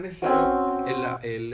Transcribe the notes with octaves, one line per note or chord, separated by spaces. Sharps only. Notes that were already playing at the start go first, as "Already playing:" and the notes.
C4 C#4 F#4